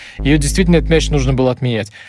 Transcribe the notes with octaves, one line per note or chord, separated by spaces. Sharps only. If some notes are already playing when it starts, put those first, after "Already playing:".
G#1